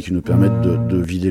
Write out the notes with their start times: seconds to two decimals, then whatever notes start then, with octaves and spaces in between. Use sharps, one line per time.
0.27 A#2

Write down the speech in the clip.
qui nous permettent de, vider